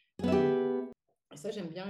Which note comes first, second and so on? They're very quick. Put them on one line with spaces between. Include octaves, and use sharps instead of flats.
G#4 B3 E5 G4